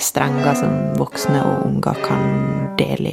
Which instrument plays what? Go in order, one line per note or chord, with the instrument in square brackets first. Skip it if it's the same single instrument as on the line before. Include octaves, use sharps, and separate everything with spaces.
[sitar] B2 C#4 [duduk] B3
[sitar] F3 C4 E5
[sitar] G#3 C#4 [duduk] C4
[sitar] C#3 F#3 D#5 [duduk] G4
[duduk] G3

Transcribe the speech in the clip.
strenger som voksne og unger kan dele